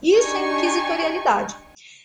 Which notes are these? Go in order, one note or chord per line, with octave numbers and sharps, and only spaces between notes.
D4 D#4 G4 G#5 C#6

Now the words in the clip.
Isso é inquisitorialidade.